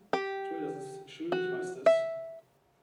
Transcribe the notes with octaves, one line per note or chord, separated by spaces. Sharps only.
G4
F#4
E5